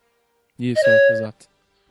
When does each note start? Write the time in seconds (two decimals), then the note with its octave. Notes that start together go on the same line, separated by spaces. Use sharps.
0.76 D#5
0.83 C#5